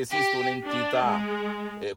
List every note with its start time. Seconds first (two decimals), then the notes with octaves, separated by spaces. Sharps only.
0.14 G4
0.66 D4
1.04 G#3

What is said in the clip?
esista un'entità, eh,